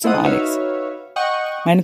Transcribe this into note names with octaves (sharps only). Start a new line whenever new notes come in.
E4 A4 C5 D#5 F#5 D#6
D#4 F#4 B4 C#5 E5 F5
D#5 F#5 G5 C#6